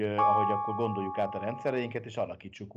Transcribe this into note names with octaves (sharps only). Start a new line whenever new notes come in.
G#5 C#6 D6